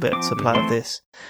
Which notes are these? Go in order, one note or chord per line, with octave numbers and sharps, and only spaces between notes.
F3 C4 D6
E3 A3 C4 C6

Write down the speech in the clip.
bit to play Mhm. of this.